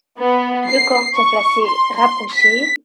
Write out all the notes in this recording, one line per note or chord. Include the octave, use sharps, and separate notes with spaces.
B3
C7
C#6
C6
C6
B6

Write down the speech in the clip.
deux cordes sont placées rapprochées